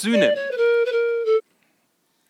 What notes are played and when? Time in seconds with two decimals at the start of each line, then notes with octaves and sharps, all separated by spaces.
0.12 D5
0.35 C#5
0.51 B4
0.57 A#4
0.85 B4
0.92 A#4
1.25 A4